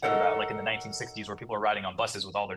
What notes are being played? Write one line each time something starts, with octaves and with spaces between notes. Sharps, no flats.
F#3 D#4 A4 A#4 D#5 F#5